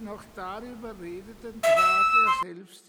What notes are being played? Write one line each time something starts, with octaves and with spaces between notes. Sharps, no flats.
E5
E6
C6